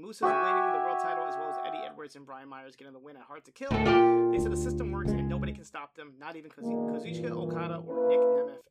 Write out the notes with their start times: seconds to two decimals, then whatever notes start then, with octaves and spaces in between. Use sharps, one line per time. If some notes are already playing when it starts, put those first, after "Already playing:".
0.22 F#4 G4 E5 G#5
3.71 D2 A2 A4
3.85 A#2 F4 G4
4.37 D2
5.05 C#2 G#3
6.62 B2 D3 E3 G#3 A#3
7.04 G2 A#2 E3
7.88 A#3 C#4 E4 B4